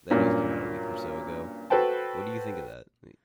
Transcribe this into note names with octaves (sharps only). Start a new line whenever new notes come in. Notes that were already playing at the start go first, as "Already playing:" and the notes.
G2 A#2 F#3 A#3 C#4
F#4 A4 B4 C5 G5 A5